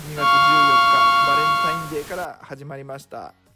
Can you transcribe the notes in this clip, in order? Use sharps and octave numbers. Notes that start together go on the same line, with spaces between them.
F5 C#6